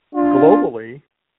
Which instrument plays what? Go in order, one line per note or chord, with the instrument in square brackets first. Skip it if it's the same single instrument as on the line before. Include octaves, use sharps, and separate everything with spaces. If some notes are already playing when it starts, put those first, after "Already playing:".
[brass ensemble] D4 F4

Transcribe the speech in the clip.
globally,